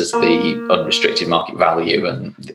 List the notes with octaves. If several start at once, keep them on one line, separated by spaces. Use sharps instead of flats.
A#3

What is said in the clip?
as the unrestricted market value and